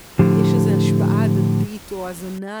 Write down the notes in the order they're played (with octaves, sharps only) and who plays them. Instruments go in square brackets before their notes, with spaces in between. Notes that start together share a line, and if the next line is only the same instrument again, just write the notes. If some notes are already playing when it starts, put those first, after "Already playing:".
[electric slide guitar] A2 D3 F3 G4